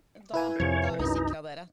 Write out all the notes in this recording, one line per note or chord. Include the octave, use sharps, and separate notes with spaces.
E4 B4 G#5
F2 C3 F3 C#5
C2 F#2 D#4